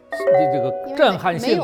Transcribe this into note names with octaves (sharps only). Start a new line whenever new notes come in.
E5
G4
C#5
F#5